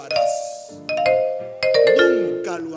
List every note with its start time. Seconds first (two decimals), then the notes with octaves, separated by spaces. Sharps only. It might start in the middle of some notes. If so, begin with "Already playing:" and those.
0.11 D#5
0.16 D5 F5
0.89 D#5
0.97 F5
1.06 C5 D#5
1.63 C5 D#5
1.74 A#4 D5
1.87 A4 C5
1.99 F4 A4